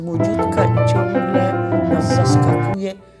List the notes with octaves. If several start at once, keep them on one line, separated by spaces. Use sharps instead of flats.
A2
G2 E4
F2
A4
G2
A#2 A4
D5
F4
C4
A2 C4
F4
G2 E4
F2
G2 C4
A2
A#2 C4
C3
D3
A#3
A#2